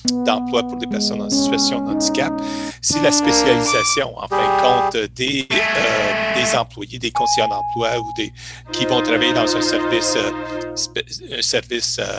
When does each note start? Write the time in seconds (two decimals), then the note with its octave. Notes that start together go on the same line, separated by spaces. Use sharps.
0.05 B3
0.91 G#3
1.32 C#4
1.90 D#4
2.92 D4
3.23 A#3
3.67 D6
4.31 G3 G4 G#4
5.51 G#3 A3
7.15 G#5
8.70 D#4 F4 C5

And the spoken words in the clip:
d'emploi pour les personnes en situation de handicap, c'est la spécialisation, en fin de compte, des, euh, des employés, des conseillers d'emploi ou des qui vont travailler dans un service, euh, un service